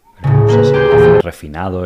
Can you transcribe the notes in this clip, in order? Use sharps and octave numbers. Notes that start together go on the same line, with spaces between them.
A2 C#3
A#3 B4
G4 G#4 C6 G6
A#1 E2
A3 F4 C5